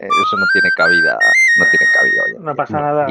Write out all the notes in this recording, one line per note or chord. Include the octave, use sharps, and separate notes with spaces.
D6
D#6
F6
G6
F6
G6
A#6
C7
A#6